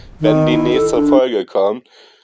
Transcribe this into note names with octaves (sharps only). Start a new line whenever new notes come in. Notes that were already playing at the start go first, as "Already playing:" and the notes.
D#3
E4
A4
D4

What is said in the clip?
wenn die nächste Folge kommt.